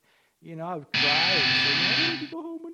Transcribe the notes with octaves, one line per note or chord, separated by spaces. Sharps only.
C3 B3